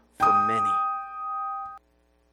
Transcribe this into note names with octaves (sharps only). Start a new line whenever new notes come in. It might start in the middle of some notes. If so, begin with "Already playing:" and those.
G5 D#6